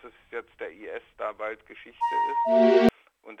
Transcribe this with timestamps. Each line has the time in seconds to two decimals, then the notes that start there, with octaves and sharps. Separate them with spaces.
2.01 A#5
2.45 A#3 F#4 G4 E5